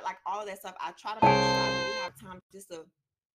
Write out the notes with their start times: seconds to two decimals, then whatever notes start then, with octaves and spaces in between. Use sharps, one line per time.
1.22 C2 G#4 C5 C#5 G#5 A5 C7